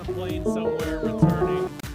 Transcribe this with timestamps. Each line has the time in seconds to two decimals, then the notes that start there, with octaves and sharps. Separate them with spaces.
0.08 F#4
0.27 D#4
0.46 A3
0.65 A#4
0.84 D#4
1.03 A3
1.22 F3
1.41 F#4